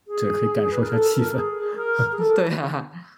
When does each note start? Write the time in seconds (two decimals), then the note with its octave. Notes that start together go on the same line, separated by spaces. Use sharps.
0.08 G#4
0.71 B4
0.81 A#4
0.91 A4
1.13 A#4
1.34 G#4
1.76 A#4
2.12 G#4
2.18 A4